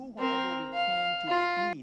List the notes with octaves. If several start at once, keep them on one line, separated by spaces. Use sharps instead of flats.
C4 A#4
F5
F4